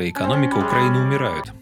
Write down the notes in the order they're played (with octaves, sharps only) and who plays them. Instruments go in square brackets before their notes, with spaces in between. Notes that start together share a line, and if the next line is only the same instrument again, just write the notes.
[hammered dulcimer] C#4
C4
C#4
G3
G#3
G3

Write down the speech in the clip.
и экономика Украины умирают.